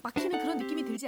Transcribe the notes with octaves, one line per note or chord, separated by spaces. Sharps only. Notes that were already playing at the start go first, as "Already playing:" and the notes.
B3 D4 E4 F#4 C5
D#4 A4 F#5
C4 G4